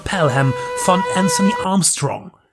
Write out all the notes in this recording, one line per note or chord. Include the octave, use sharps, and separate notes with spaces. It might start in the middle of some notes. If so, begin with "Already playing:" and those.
B4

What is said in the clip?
Pelham von Anthony Armstrong,